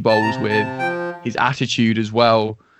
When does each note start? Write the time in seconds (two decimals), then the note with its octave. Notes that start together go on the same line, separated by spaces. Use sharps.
0.08 A5
0.21 C3 A#5
0.49 C3 A5
0.79 F3 G5